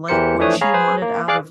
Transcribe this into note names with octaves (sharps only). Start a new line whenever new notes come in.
E2 E3 G4 A#4 C5 C#7
E3 F3 A3 D4 C#5 D#6
G#4 C#5 F5 A#5 B5
G#4 B4 C5
A#3
G#4 D5 F5 D6 F#6